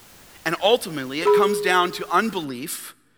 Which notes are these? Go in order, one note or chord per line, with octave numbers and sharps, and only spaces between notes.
G#4 B5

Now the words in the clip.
And ultimately, it comes down to unbelief